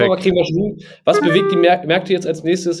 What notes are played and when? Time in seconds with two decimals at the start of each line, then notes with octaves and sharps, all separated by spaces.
1.13 G#4
1.21 D4
1.29 D5
1.36 G4